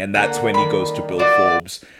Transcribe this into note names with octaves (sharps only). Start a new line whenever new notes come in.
D3 A#3 A4 F#5
D#3 G3 B5
F4 F#4 D5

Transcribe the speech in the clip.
And that's when he goes to Bill Forbes